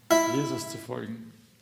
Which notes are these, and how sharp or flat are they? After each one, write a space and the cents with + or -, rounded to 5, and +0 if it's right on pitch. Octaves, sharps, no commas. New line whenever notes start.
E4 +0 E5 +0